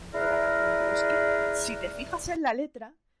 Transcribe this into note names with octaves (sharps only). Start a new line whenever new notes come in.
E4 G#4 A#4 B4 D5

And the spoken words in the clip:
de la canción, pero es que si te fijas en la letra,